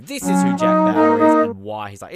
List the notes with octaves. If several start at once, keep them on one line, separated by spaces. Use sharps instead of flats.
F#3 C#4
F#3 D#4
A#3 D#4
D#4